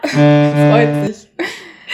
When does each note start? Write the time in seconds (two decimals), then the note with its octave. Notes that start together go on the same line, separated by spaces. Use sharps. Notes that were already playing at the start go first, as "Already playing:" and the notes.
0.14 D3
0.55 D3